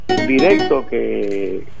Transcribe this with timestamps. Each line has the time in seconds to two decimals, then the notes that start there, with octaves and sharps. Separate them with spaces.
0.09 F#4
0.17 D#4
0.39 F#4
0.50 D#4
0.59 F#4